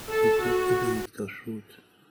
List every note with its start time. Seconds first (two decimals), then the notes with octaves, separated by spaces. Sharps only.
0.10 A4
0.43 F#4